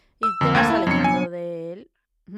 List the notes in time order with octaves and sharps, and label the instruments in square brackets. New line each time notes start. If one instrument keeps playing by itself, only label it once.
[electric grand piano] E6
[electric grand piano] F2 [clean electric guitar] D3
[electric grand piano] D2 A#3 G#6 [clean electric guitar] F5 A5
[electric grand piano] E4
[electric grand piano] F2 C#7 [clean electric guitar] F#3 B3 D4
[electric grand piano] G#5